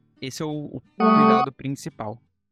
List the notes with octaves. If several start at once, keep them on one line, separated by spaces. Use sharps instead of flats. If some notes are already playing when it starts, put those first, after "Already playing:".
G3 A3 F#5 C#6 D#6